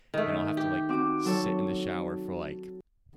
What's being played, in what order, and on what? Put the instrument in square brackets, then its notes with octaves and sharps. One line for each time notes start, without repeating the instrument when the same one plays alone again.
[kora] D#3 A3
G4
[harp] C4 F#4 D6
F#3 A4 C#5